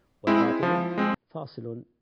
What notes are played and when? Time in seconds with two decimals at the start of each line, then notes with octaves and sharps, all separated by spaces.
0.27 G#3 C4 E4
0.63 F3
0.98 G#3 C4